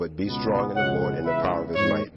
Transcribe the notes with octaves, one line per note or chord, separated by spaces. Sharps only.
C#2 B2 B3
C#2 B2 G#3 C#5 F#5
C#2 C#3 E3 B3 B4 E5
G#2 C#5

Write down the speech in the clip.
But be strong in the Lord and the power of His might.